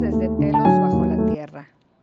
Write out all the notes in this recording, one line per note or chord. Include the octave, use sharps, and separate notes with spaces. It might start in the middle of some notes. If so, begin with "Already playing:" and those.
Already playing: D#2
A3
D3
A5
F#3 G#5
D#2
A3